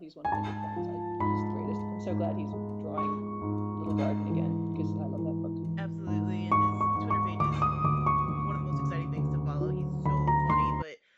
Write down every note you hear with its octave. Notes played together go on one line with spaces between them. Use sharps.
G#5
G#2 A5
F3
G#2 B5
G#3
G#2
G#3
G#3 C#6
G#2
G#2
E3
G#2
E3
E3
G#2
G#2 C#6
C#6
G#2
C#6
D2 D6
D#6
D2 D6
C#6
D2
C#3
D2
F#3
D2 B5
A#5
D2 C6